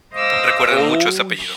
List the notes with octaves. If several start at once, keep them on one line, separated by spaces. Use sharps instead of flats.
C5 D#5 F5 D6 E6 A#6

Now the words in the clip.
Recuerdan mucho este Oh, apellido.